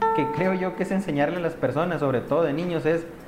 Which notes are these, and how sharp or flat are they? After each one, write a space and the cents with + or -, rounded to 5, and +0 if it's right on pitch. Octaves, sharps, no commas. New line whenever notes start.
A4 +30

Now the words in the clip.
que creo yo que es enseñarle a las personas, sobre todo de niños, es